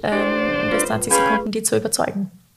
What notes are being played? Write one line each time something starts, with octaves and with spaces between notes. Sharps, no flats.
A1 D4 G4 C5 D5 G5
F4 B4 F5
C#4 G#4 B4 F5 G5 G#5 B5 C#6